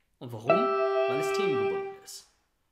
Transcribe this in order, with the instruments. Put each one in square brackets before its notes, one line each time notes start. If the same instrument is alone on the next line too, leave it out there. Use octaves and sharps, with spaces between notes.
[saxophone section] G4 [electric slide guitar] E5